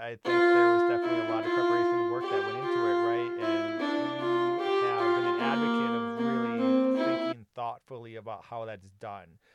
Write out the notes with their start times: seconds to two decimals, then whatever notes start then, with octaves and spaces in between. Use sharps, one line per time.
0.24 F4
1.02 E4
1.43 F4
2.21 G4
2.62 F4
3.41 E4
3.79 D4
4.20 F4
4.59 G4
4.99 F4
5.39 A#3
6.17 A#3
6.57 C4
6.97 E4